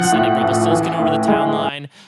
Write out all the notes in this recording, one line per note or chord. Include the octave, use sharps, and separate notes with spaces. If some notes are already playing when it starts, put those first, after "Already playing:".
Already playing: F3 F#5
A2
A1
E3
A2
G#3